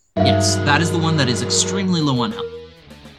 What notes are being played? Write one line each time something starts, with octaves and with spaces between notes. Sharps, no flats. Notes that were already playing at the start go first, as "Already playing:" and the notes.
G2 F#3 G#3 D#4 A#4 E5 F5